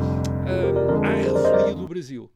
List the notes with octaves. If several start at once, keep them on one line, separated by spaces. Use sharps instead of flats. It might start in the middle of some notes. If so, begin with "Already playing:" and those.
Already playing: F1 F2 D3 G3
F4 G#4
G4 A#4
A#4 D5
F2 D3 G#3 A#4 D5
G4 A#4
G#4 C5
A#4 D5
C5 D#5
A#4 D5